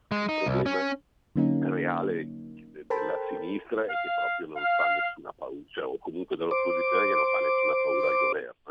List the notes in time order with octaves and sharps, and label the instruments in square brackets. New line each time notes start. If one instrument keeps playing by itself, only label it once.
[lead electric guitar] G#3
D#4
C2
C#4
[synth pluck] D3 F#3 A#3 C#4 D#4
A4 A#4 C5 G5 A5 B5
[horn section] F5
F5
[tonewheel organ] C5 D6